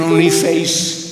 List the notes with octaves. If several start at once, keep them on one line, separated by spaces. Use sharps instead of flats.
E4
G#4
F4
G4